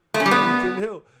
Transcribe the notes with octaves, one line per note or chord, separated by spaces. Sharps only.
A3
C#4
G3
B3